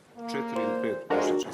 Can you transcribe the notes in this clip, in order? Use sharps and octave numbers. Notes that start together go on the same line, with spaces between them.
A#3
A#2 C5
F2 F3 G#3 D4 F#4 A#4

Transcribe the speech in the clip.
Četiri ili pet bošnjačkih